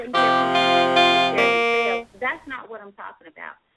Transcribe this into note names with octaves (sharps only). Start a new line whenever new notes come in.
C3 F3 G4
F4
F4
A#3